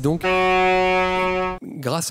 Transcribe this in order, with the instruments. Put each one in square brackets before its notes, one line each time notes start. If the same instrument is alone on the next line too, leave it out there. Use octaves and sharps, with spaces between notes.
[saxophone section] F#3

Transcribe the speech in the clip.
donc grâce